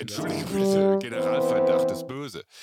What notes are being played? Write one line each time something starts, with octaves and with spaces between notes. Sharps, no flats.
G2 D#3 G#3 A#3 D4 E4
G3
E3 B3 C4 C5